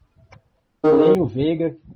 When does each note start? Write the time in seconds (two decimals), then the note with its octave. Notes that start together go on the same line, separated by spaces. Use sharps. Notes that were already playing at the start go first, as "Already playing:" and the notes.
0.84 D#3
0.91 C#3
0.99 D#3